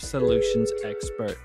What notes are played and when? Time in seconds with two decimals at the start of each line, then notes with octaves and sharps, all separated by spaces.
0.19 G#4 A4 B4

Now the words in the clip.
solutions expert